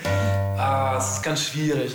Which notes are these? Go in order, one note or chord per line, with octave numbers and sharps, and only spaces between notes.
G2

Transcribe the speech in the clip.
ah, es ist ganz schwierig.